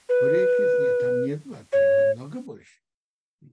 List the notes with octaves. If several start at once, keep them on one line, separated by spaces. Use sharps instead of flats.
B4
C#5